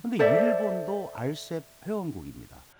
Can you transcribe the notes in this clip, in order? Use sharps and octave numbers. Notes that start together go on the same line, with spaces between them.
A4 C5 D5 E5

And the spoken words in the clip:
근데 일본도 알셉 회원국입니다.